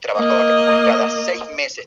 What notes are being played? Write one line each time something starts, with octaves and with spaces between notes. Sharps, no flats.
A#3 D#5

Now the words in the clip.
trabajados, por cada seis meses